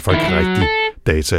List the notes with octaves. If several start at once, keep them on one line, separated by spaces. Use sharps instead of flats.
D#3 E4
F#3
A4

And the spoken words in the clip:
får ikke rigtig data